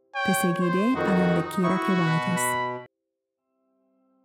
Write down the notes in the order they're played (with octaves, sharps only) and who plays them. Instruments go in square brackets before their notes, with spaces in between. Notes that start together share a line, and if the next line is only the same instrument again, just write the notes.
[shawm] C#5 [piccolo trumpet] G5
[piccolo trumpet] C5
[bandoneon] F2 D#3 [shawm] D#4 [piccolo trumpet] F#4
[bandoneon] E4 C#6 [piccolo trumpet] F#4
[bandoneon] B2 [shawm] B4
[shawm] B5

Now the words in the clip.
Te seguiré a donde quiera que vayas.